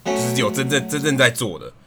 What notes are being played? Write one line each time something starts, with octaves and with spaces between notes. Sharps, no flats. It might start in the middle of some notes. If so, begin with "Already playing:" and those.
F#3 A3 C#4